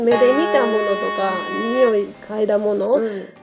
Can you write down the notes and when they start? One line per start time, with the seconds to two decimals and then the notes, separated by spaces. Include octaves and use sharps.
0.11 G#3 F#4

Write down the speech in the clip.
目で見たものとか、匂い嗅いだものう